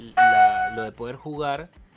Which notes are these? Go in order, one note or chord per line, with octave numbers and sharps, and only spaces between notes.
F#5